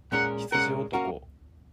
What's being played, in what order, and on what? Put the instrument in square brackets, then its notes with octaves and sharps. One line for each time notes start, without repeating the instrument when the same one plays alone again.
[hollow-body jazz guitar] A#2 G#3 C#4 A#4 [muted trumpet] F#5
[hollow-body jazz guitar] A#2 G#3 C#4 A#4 [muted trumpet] F#5
[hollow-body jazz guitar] A#3 C#4 F#4 A#4